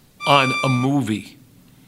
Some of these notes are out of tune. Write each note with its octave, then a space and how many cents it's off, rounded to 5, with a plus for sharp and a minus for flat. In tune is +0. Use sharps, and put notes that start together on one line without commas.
D6 +5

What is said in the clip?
on a movie.